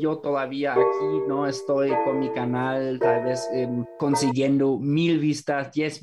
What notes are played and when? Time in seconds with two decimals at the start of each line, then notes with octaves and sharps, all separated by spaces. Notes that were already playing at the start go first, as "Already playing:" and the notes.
Already playing: A4
0.76 G4 A#4 D5 F5 A5
1.89 E4 A4 D5 F5 A5
3.01 F4 A#4 C#5 E5 A5
4.12 A4 C#5 F5 A#5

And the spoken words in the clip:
yo todavía aquí no estoy con mi canal tal vez eh, consiguiendo mil vistas, diez